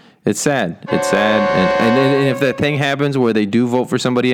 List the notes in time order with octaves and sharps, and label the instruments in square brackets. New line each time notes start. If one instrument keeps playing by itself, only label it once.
[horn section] D4 F#4 C5 [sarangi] C#5